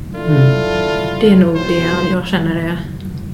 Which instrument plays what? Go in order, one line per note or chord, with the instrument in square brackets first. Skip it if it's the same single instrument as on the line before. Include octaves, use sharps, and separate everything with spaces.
[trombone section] D4 E4 A4 [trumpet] F4
[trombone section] B1 F#2 [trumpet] C5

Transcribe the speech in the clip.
Mm. Det är nog det jag känner är